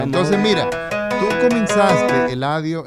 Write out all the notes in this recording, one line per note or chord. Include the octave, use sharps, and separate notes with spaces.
G#3
B3
E3
E3
G#3
B3
E3
E3
G#3
B3
E3